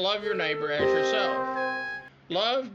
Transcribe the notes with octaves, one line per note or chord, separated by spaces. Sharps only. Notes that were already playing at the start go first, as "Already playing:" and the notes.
A4
C4 G4 A#4 C5 D#5
G#5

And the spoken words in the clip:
love your neighbor as yourself. Love